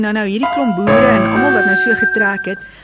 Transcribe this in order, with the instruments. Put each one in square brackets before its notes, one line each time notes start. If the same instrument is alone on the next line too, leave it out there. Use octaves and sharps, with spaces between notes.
[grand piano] F5 B5
A1 C#5
[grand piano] F#4 [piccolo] G6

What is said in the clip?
dan nou hierdie klomp boere en almal wat nou so getrek het,